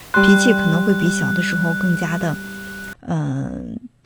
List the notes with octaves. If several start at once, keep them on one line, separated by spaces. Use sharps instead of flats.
G3 C6 F#6